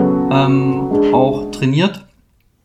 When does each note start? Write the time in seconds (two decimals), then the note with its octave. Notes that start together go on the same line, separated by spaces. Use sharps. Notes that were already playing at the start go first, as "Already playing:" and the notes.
Already playing: C#3 F#3 B3 F#4 A4
0.91 G#3 D4 G#4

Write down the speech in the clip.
ähm, auch trainiert